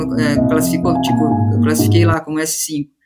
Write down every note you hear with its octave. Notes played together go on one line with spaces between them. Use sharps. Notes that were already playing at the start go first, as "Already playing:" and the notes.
Already playing: C2
A#2
C2 D#5
F3 D#5
C2 F5
G#5
A#2 G#5
F5
G#2 G#5
A#3
G#2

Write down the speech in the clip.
é, classificou, tipo, eu classifiquei lá como S5.